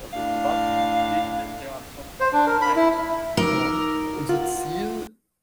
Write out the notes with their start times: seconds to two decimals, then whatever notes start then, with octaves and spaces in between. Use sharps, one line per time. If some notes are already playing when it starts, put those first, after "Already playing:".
0.13 A2 D4 F5
2.20 C5
2.33 D4
2.47 A#4
2.61 B5
2.76 E4
3.37 D#4 A#4 D6 E6
4.29 F4 F#5